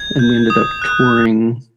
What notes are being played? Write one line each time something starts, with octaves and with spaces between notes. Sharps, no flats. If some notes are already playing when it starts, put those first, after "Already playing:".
Already playing: G#6
G6
D#6
F#6